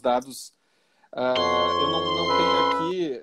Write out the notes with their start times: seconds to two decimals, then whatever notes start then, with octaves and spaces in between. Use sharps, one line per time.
1.36 F2 C#5 C6
2.29 C#4 B4 E5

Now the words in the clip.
dados. Uh, eu não, não tenho aqui